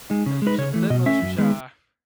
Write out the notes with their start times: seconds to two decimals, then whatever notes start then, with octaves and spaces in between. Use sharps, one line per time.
0.10 G#3 D#4
0.26 C#3
0.42 G#3 D#4 B4
0.58 C#3 C#5
0.74 E3 A3
0.90 B2 D#5
1.06 A3 C#4 E5
1.22 F#2
1.38 D#3 G#3 B3